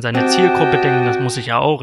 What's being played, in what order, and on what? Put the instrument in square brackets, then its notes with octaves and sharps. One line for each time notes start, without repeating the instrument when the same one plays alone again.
[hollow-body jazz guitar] C4 [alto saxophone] F#4 [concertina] G4 D#5 A5 [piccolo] G5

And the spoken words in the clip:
seine Zielgruppe denken. Das muss ich ja auch.